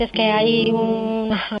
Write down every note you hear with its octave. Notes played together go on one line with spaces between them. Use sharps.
F3 A3
D#3
D#3
F3
G3